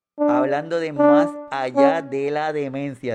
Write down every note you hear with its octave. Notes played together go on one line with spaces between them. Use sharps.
D4
D4
C#4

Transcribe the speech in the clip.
hablando de más allá de la demencia.